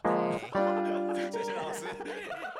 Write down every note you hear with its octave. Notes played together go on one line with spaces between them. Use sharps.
F3 G#3 A#3
G3 D4 F4 D5
A#4